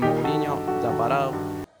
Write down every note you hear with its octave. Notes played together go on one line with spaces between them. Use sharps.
D#3 D#4 G4
D#3 F#4 A4
G2
G2 F#4 A4
D#3 F#4 A4
D#3
G2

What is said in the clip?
Mourinho, ya parado.